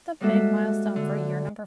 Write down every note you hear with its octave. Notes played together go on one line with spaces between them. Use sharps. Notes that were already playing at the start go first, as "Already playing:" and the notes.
G3 G#3 A#3 F#4 A4 E5
D3